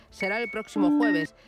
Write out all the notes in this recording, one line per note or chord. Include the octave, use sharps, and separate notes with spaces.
C#7
D4
A#6